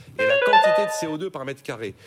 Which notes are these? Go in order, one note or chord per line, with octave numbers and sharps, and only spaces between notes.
C5
C#5
B4
A5
D#5